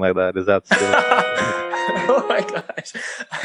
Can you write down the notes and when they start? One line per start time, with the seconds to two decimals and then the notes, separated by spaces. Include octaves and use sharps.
0.76 B4 D#5 F#5
1.38 F4 C5
1.73 A#5
2.20 G#4